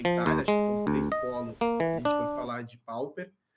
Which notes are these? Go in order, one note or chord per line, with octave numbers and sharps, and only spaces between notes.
F3
D#2
G#3
D2
D#5
A#3
E3
D4